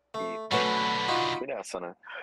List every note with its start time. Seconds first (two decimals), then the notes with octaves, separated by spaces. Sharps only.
0.14 A3
0.52 B2 D3 F#3 A3 C#4 F#4 B4 B5
1.08 D#4 F4 F#4